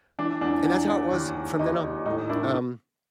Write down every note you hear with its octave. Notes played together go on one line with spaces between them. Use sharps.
E3 D4
E2 D4
E2
E2
D#2
D#2
D#2 D#4
D#2
A2 D#4
A#3 D4 E4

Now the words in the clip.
And that's how it was from then on. Um,